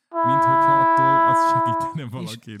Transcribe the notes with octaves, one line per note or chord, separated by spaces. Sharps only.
E4